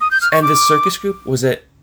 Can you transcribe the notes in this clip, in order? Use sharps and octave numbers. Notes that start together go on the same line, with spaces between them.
D#6
G6
F6
C#6
D6